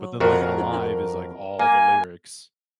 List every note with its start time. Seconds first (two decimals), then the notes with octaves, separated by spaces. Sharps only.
0.20 F2 F#4 A#4
1.59 A#3 G#5